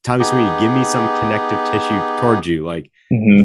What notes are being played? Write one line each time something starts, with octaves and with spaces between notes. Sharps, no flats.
B3 D#4 G4 G#4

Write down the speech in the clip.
Tommy Sweeney, give me some connective tissue towards you. Like Mhm.